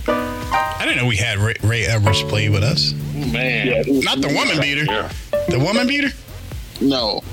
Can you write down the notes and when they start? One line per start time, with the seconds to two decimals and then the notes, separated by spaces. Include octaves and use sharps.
0.08 B3 D#4 B4 D5
0.52 D#5 G5 A#5 C6
2.06 D2 A4 C#5 B5
4.88 A5
5.33 D5
5.48 F4
5.76 C#5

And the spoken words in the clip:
I didn't know we had Ray, Ray Edwards play with us. Man. Yeah. Not the woman beater. Yeah. The woman beater? No.